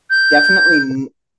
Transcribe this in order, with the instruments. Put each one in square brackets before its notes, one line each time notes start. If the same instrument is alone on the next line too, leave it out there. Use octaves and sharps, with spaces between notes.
[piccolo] G6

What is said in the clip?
definitely